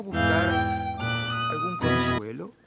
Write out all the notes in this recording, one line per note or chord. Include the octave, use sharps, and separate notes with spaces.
E2 G#2 E3 F5 G6
G5
A#2 D6 F#6
D#6
F2 B2 E3 D#5 B5 G#6